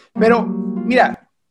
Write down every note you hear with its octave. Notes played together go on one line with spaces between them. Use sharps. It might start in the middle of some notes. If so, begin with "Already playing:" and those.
F#3 G3 A#3
F4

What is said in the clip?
Pero, mira,